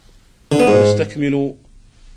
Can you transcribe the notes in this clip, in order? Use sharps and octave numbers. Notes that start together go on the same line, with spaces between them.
D3
B3
G#2